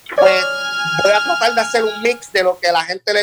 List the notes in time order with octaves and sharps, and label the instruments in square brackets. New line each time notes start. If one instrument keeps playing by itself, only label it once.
[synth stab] C#5 D5 [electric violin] G#5 F6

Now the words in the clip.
pues voy a tratar de hacer un mix de lo que a la gente le